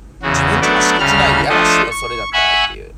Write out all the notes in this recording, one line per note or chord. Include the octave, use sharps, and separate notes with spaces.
E2 C#3 F#4
F#3 A3 B3 D4 D5
D2 C#3 G3 F6
F3 A3 D4 F4 A4 D#5
C#6
E5 F#5 G#5 B5 C#6